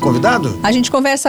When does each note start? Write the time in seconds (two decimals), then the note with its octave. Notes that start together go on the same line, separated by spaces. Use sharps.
0.01 A2 E3 B3 B5
0.25 B5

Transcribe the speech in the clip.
convidado? A gente conversa